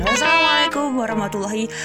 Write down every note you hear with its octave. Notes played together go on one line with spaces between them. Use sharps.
C#5
B4
E4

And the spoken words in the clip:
Wassalamualaikum warahmatullahi